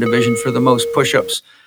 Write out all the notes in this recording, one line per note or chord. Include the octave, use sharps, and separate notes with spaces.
A#4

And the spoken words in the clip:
Division for the most push-ups